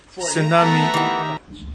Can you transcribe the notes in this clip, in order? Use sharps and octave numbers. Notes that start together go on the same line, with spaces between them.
A#5
A3 B3 E5 F#5 A5 A#5
D#3 E3 D#4 G4 F#5